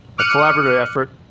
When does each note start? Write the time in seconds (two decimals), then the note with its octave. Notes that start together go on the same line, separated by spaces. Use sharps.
0.18 D6 F6 F#6 C#7 D#7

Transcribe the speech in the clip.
a collaborative effort